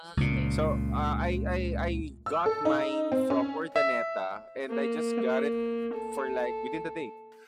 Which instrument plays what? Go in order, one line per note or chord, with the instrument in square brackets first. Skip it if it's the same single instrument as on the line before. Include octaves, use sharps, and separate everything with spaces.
[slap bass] C#2 A#2
[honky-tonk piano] E6
A4
D#4
C4
C#4
[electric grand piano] E5
[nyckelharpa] A#3
A4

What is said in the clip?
Ah, okay. So uh, I, I I got mine from Urdaneta and I just got it for like within the day.